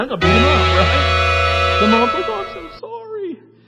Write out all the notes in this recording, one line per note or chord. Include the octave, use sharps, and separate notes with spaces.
E2 A#3 F#4 B4 C#5 E5 G#5